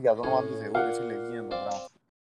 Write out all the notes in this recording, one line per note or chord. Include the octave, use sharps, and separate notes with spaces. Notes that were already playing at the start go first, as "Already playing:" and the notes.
A2 C#4 G#5
A#2 F5 F#5
C4 D5 F5